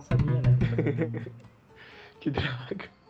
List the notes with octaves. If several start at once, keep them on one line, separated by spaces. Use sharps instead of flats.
B2
D3
B2
B2
A#2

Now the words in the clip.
sabia, né? Que droga.